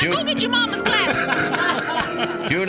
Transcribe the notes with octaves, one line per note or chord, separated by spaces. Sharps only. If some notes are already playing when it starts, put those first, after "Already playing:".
A#3 C#4 G#4 B4
C2 A3 G4 F5
B2 D#3 B3 C#4 G#4 A#4
E2 F4 D#5 E5